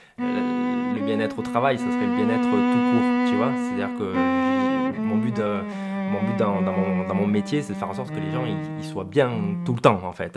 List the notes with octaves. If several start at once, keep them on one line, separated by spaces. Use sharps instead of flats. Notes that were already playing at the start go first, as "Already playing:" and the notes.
B3
C#4
B3
B3
C4
A3
G#3
G3
F#3
G3
G3
D#3
F3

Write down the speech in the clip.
le bien-être au travail, ça serait le bien-être tout court, tu vois. C'est-à-dire que mon but, de- mon but dans, dans mon, dans mon métier, c'est de faire en sorte que les gens ils, ils soient bien tout le temps, en fait.